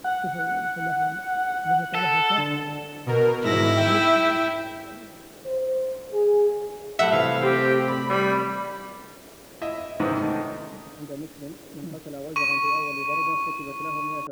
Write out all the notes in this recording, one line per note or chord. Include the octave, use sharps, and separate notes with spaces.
F#5
A4
D3
B2 A#4
G#2 E4 A#6
E5 G5
C5
G#4
G3 A3 E5 F#5 G5
C3 E3 F5
C4 G4
D5 B5
G3 B5
E4 D#5 E5
G#2 C3 D#3 E3
D#3 A3 D#4
C#6 D#7